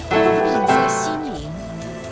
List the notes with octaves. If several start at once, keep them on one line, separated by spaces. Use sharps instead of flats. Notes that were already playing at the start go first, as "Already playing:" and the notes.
F#3 A3 E4 F#4 A4
F#4 A4
G4 B4
G4 B4
F#5
C3 F#3 A3 E5 G5